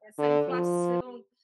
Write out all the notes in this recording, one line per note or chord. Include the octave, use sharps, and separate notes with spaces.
D3
F3